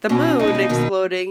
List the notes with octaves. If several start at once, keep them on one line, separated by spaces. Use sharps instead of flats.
B2 C#4
C#3 D#4
B2
C#3
B2 D#3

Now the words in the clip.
the moon exploding,